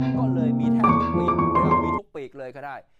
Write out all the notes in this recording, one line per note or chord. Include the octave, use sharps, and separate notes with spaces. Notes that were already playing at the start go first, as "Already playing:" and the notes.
Already playing: C3 B3
C3
A#3
A#3
D6
E2 C#6
F3
D6
E2 C#6
C6
E2
C6